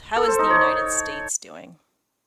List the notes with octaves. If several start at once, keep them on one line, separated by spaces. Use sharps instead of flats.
A4
C5
D#4
C#5